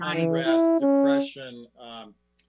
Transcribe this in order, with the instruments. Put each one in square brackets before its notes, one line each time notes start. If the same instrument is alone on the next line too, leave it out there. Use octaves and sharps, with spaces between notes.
[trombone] E3
E4
C#4